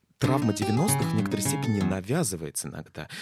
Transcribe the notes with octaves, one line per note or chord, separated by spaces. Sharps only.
D3
D#4
G4
G#4
C#3
E3
G2
D#4
C#3
A4
E2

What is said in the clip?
травма 90-х в некоторой степени навязывается иногда.